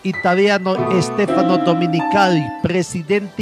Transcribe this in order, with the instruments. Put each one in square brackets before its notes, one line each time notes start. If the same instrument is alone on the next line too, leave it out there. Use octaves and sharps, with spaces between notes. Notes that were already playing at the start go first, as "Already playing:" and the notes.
[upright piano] B6
[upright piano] B2 A3 B3 [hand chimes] E5 D6
[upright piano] C4 E4 [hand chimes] C#4 D#4 F5
[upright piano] A5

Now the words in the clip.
italiano Stefano Dominicali, presidente